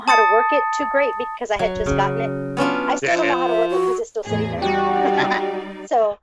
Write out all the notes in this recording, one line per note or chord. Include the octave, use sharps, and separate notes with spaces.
A5 D#6 A6 C#7
F#3
C#3
B3 C#4 D4 F4
F3
E5
F#4
E2 A2 G#4
G3 D#4 F#4 G4 D5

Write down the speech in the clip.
how to work it too great because I had just gotten it. I still yeah, don't yeah. know how to work it because it's still sitting there. so